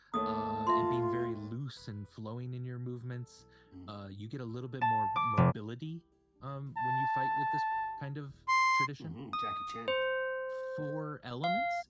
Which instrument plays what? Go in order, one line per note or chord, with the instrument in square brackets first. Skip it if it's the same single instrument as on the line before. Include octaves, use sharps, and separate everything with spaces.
[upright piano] D#2 A3 C#5 [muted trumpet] A5 [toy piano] D#6
[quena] F4 [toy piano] E5 C6
[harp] A5
D6
F1
[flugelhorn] A5
[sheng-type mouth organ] C6
[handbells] D#6
C5
F5